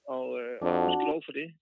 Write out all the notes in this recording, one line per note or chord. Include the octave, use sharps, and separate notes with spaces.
F2 D4 F#4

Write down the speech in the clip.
Og, øh, og lov for det.